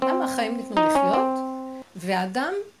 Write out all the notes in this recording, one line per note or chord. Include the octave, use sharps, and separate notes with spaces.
C4
D#4
C#4
C4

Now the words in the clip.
למה החיים ניתנו לחיות? והאדם